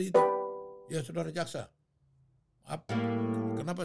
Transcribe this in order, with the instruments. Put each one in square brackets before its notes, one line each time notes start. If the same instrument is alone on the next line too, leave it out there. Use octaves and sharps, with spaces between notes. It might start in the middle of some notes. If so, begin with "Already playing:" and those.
[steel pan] G4 B4 D5
[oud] A2 G3 A#3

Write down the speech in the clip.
itu. Ya saudara jaksa. Ap- kenapa